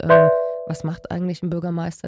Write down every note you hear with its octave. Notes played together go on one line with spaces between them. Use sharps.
B4 D5 E5 C6 G6